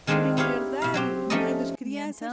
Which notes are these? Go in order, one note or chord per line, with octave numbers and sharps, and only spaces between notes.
D#3 G#3 C4 D4 D#4 F4
D#4 E4 G4 C#5 F5
B2 F5
F#3 C4 G4
F3 A3 C#4 D#4 D5 D#5